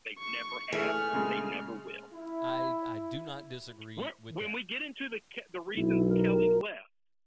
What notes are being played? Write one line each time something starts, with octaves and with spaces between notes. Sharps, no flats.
C#6
E3 A3 G#4 A4 E5 F6
A#2 C#3 G#3
E4
B1 E4
A#4